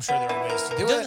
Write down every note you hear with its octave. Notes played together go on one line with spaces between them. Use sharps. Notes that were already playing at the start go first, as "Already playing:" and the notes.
B3
E3
A#4
A#4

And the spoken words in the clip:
sure there are ways to do It doesn't